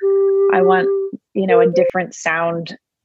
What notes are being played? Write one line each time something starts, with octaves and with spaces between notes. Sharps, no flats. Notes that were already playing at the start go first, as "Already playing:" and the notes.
G4
A#4
C5